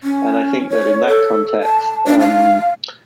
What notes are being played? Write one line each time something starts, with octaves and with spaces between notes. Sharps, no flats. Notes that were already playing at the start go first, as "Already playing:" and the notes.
C#4
C#5
A4
A5
D4
F5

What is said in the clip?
And I think that in that context, um,